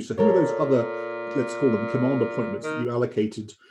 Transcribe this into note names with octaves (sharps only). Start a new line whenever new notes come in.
A#2 A4 A#4 C#5
D#3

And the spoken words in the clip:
So, who are those other, let's call them command appointments that you allocated